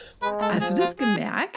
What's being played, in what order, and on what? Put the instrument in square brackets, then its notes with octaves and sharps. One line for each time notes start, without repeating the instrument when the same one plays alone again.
[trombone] G#3 [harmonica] B4
[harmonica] A4
[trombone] F3 [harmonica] G#4
[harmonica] F4
G#4